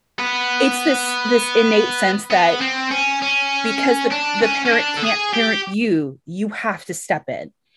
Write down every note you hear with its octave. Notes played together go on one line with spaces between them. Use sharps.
B3
B3
C4
C#4
C#4
D4
C#4
C#4
D4
A4
G#4
G4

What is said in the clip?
it's this this innate sense that because the the parent can't parent you you have to step in